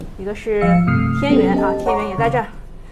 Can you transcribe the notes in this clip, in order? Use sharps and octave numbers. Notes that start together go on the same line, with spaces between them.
G#1 F3 F5 E6 C#7
G2 C3 A3 D#6 F6 C7
F#3 B3 C#4 D4 G4 A4
G4 D#5 A5
C#5 F#5 A#5 C#6 D6
C#3 F5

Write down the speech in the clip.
一个是天元啊，天元也在这儿，